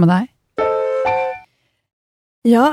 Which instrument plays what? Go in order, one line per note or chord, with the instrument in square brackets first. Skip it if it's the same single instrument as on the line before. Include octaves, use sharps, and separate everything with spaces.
[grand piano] A4 D#5 [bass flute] C5
[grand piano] F#5 A5 D7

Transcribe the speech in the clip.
med deg? Ja,